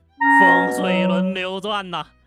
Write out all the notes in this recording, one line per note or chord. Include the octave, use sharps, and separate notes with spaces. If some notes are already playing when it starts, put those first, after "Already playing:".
C#4 A#5
B2
F#3